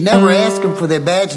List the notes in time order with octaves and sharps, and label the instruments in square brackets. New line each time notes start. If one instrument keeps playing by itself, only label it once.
[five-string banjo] G3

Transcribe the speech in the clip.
never ask them for their badge